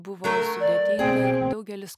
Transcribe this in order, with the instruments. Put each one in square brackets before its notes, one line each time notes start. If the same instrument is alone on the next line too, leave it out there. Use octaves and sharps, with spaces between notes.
[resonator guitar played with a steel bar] F#3 A3 A#4
[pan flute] D5
[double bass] B2 C4 [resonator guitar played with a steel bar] G#4 [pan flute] G5